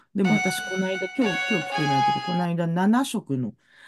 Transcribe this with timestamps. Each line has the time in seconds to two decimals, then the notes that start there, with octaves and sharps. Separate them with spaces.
0.24 F#5
1.21 C#5 F#5
1.71 G#4 G#5